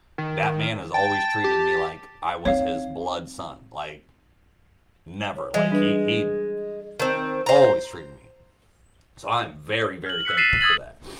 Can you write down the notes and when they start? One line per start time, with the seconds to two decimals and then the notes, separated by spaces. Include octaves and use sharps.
0.18 D#3
0.94 G5 A5
1.44 G4
2.45 C4 D#4 C#5 F5
5.36 C#5
5.54 E3 G3 G#3 D#5
5.70 G3 D4 B4
7.00 D#3 C4 A5
7.46 C5 A#5
10.06 F6 F#7
10.25 E6 F#6 B6 C#7
10.37 A6 B6 C7 D#7 E7
10.61 D#6 E6 G#6 A6 F#7